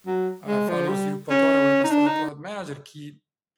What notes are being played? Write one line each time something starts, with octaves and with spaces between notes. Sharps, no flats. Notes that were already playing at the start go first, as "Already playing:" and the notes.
F#3
G#3
F3
G3
C#4
D#4
D4
D#4